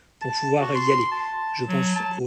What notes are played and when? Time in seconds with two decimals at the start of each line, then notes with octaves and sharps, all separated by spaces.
0.22 A5
0.61 F#4
0.75 C6
1.12 A5
1.68 F#3
1.96 A5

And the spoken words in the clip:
pour pouvoir y aller. Je pense au